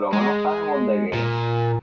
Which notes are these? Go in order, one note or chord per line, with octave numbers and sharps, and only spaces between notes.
G#3
A#2